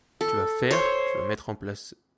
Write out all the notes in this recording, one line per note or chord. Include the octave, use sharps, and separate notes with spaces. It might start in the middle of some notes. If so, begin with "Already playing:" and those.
A4
C5 C#5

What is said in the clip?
tu vas faire, tu vas mettre en place